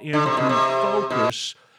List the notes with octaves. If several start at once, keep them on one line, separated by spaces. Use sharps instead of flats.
D3
C3
B2
C3
B2